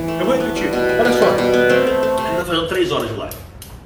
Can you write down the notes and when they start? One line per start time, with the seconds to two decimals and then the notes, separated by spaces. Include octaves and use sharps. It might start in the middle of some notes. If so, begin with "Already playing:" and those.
Already playing: E3
0.08 A3
0.24 A3
0.40 B3
0.56 G3
0.73 B2
0.89 G3
1.05 B2
1.22 G3
1.38 B2
1.54 B3
1.69 A3 C4
1.87 A3
2.03 A3
2.18 C3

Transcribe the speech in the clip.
eu vou repetir. Olha só, a gente está fazendo três horas de live.